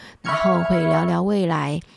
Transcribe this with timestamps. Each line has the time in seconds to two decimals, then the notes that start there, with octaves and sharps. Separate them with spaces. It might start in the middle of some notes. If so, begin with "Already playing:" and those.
0.25 E5 B5 C#6 F6 G#6 C#7